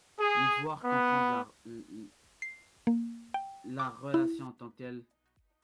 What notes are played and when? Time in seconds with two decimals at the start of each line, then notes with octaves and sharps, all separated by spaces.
0.19 G#4
0.85 B3
2.42 C7
2.87 A#3
3.34 G5
3.79 D6
4.14 E4